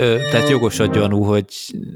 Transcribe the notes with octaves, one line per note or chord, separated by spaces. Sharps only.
D3 D5 A#6
F#2 D#3 C4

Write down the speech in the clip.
tehát jogos a gyanú, hogy